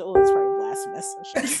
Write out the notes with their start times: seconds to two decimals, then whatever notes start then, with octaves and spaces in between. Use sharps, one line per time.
0.15 G4